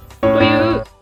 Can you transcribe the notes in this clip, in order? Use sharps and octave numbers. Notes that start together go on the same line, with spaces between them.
A2 C#4 C#5
A2
A2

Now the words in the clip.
という